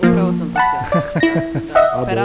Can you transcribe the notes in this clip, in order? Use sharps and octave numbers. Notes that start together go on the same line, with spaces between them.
F3 A#3
F#5 A5 B5
D5
E4 A#6
D#5 E5 F#5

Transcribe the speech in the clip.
Upravo sam to htjela reći, da. da. A Per bolo.